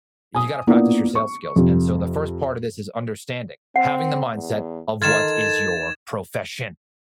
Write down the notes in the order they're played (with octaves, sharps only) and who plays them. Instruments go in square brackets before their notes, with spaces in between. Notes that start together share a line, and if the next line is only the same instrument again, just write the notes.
[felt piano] G#5 D#6
A#3 B3 D4 E4 F4
C#6
F2 C3
[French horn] C4 [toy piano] F#5
[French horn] E2
[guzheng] D#3 F4 [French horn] A4 [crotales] G#6 A6 E7